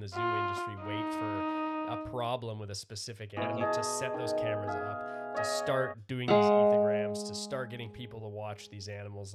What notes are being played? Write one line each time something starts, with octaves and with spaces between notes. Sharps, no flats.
F4
D#4
B2 E3
G#4 D#5 A5
D#3
G#4 E5 F5
C#5 D#5 G#5
G#3 F5 F#5